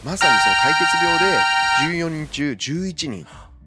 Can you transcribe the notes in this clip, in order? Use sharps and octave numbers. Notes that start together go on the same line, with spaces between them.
G5 A#5 F6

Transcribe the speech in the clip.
まさにその解決病で14人中11人